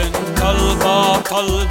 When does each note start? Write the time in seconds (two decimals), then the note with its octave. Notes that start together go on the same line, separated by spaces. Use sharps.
0.21 E3 G3 G4
0.37 B3 B4
0.53 E3 A3 A4
0.85 G3 A3 A4
1.01 B3 B4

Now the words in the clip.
البطل